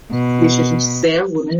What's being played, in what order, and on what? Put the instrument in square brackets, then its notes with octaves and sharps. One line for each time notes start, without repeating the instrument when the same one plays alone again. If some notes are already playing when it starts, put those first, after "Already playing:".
[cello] B2